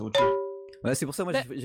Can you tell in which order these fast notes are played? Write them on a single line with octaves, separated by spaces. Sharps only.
C#5 B5 G4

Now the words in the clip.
à autre chose». Ouais, c'est pour ça moi Bah